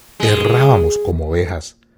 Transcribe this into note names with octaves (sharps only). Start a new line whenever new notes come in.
G#3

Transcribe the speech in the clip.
errábamos como ovejas,